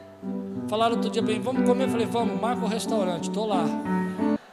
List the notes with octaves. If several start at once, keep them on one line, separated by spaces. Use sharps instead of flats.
G3 B3
B2
G3 B3
B2
G3 B3
B2
G3 B3
F#3
A3 D4
F#3
A3 D4
F#3
A3 D4